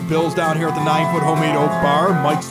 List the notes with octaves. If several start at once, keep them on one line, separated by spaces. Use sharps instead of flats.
G#4
G4
B3
A4
E5
F#4
C5
G#3
C#5
A#4
B3
C4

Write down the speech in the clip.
Bill's down here at the nine foot homemade oak bar. Mike's